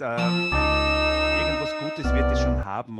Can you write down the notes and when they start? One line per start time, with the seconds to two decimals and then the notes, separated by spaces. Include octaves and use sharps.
0.18 F3 E6
0.52 C#2 D#4 A5 D6 A6
2.04 C2 B3 D5 F6